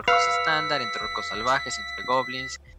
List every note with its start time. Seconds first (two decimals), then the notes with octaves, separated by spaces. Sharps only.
0.08 B4 F5 E6 B6 C#7